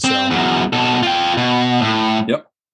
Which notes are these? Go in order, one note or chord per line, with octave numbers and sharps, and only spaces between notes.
C4
E2 F#3
B2 A4
F4 G5
B2
A2